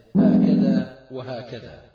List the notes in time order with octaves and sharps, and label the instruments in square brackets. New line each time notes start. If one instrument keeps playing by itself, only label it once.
[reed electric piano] F3 G3 G#3 B3 D4